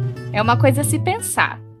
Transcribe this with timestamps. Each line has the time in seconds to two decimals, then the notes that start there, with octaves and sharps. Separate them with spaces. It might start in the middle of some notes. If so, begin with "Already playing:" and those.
Already playing: B2
0.46 A2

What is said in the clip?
É uma coisa a se pensar.